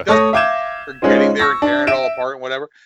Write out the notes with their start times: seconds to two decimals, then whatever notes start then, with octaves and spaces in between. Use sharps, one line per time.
0.09 A3 C#5 C#6 D#6 A#6
0.33 E5 F5 D6 G6 G#6 E7
1.02 G#3 C#4 D#4 F4 C5
1.39 C#6 E6 A#6
1.62 D4
1.87 E5 D7 E7